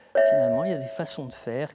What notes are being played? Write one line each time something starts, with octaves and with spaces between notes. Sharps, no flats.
C#5 E5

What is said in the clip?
finalement, il y a des façons de faire.